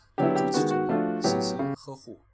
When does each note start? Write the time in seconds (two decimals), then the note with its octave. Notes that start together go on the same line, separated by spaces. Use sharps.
0.18 D3 F#3 B3 E4 G4
0.35 G4
0.54 D#3 G#3 B3 F#4
0.71 F#4
0.89 F3 A3 D4 F4
1.24 A2 F#3 B3 G4
1.59 C#3